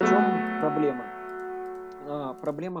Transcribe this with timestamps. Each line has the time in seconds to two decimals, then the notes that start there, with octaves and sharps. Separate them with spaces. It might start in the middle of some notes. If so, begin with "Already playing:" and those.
0.01 F#3 A3 B3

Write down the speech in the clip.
чем проблема? А, проблема